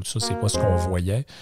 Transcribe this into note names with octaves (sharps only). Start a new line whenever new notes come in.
A#3 F#4
F2 G#3 C5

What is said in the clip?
Tout ça, c'est pas ce qu'on voyait